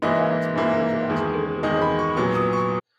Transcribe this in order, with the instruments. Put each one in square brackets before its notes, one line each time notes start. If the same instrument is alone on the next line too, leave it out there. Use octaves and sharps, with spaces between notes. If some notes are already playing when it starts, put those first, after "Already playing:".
[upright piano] G#2 E3 A#3 E4 D#5
G#2 E3 A#3 E4
E2 D#3 G#3
E2 D#3 G#3 D#5
B5
C#6
A#2 F#3 B3 C#6
D#6
C#6